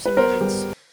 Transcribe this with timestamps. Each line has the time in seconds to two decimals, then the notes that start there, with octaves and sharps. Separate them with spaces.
0.06 B4
0.17 B3 A#4 C5
0.41 G3